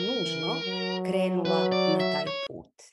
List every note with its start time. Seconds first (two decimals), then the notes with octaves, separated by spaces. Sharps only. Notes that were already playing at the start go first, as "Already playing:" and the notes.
Already playing: A#4
0.22 E3
0.63 F#3
1.45 F#3 B4
1.72 D5
2.00 E5
2.27 C#5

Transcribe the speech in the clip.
nužno, krenula na taj put.